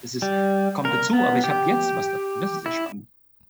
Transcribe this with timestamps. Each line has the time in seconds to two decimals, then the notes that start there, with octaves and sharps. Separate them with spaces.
0.22 G3
0.85 A#4
1.13 B3
1.44 G4
2.66 E4